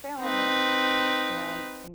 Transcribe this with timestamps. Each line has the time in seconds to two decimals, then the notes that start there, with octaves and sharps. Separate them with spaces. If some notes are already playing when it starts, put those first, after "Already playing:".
0.21 C4 D#4 B4